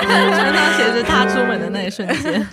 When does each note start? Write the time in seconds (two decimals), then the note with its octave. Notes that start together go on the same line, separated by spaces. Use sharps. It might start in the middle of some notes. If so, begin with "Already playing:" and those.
Already playing: G3 B3 D4 G4 C5
0.41 B3 E4 G#4 C#5 F#5
0.99 G3 F#4 A4 C5 D#5
1.14 A3
1.29 A3
1.44 A#3